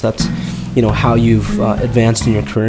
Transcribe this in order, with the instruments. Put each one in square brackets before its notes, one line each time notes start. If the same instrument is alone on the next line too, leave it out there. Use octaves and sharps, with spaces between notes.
[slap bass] B1 E3 A#3
G#1
G#3
G1
C#2